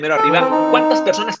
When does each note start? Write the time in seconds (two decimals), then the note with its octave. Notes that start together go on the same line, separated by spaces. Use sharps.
0.17 A4
0.28 E3
0.39 C4
0.51 D#4